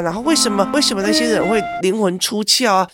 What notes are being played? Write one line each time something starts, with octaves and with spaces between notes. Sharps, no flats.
A3 C4
D#4 D#5
F5